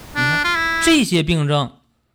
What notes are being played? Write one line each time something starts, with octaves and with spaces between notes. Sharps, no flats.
D4
F4
E4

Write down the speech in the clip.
你看这些病症，